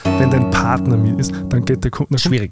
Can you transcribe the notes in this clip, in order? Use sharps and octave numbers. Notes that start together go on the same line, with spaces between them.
F#2 D#3 C#4 E5 A5